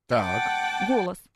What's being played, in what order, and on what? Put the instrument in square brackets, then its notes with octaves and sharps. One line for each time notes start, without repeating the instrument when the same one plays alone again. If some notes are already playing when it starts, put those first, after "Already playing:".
[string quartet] F#5 G5 A5 D6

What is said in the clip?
Так. Голос.